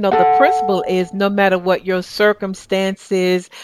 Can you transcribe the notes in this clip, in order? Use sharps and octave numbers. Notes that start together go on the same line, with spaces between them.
A4 F#5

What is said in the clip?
know, the principle is no matter what your circumstances,